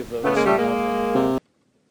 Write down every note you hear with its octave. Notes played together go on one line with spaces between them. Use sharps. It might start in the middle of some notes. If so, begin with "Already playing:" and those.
C#3 A3 B3
G#3 A#3
G3 A3
G#3 A#3
C3